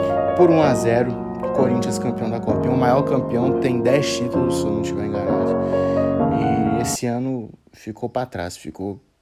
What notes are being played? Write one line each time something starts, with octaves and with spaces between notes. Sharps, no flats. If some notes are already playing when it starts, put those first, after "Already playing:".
Already playing: G#1 F#2 F3 C#5 D#5
F5
D#5
C#5
C5
C#5
C2 A#2 F#3 D#5
C5
G#2 F#3 A#3 C#5
F#1 F#2 D#3 G#3 D#4
C5
F#2 F3 A#3 F4
C#5
F2 C#3 F3 C5
C5
F#1 F#2 C#3 F#3 A#3 C#5
C#5
C#5
D#5
F1 D#2 C#3 F5
F5
F#5
F5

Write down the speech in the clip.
por 1 a 0. Corinthians campeão da Copa. O maior campeão tem 10 títulos, se eu não estiver enganado. E esse ano ficou para trás, ficou